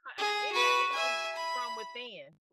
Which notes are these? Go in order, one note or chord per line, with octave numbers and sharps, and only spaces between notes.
G#4
F#4 B4
E5 G#5
B5